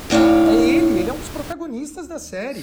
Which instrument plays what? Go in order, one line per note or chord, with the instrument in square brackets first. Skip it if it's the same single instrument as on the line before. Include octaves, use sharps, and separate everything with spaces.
[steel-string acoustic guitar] D#2 A2 D4 C#5 F5